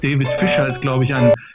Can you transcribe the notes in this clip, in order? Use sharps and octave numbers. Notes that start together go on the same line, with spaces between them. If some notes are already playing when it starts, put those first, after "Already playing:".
A4 C5 D#5
B2 D3 F#3
F#4
C#3 E3 A3 D4